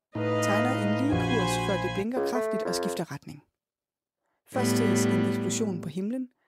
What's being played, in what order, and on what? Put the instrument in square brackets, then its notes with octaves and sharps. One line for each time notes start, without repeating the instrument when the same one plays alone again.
[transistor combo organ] A2 D#4 [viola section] B4 D#5 F5
[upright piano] A#1 [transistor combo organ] F#4 [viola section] C5 G#5 B5
[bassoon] C#2
A3
F2
[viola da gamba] A2 G3 B3